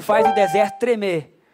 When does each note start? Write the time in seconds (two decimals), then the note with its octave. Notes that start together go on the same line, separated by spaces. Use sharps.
0.12 D5
0.19 A4
0.25 G5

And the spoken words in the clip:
faz o deserto tremer,